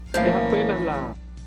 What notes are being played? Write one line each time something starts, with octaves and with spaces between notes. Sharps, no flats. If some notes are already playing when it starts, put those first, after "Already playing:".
F#2 A2 E3 A#3 C#4 C5 F5